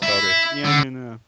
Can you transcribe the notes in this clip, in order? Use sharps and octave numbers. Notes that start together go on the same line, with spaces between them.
E4
D3